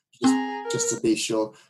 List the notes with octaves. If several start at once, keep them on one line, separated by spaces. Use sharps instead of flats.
C4 G#4 A#5
A#4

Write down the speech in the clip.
just just to be sure